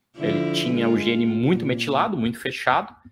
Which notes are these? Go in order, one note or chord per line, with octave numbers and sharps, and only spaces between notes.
D3 F3 E4
G#3 F4
F4
A#2